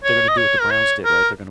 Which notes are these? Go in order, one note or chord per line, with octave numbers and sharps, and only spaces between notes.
C#5
D#5
C#5
A#4
C#5
A#4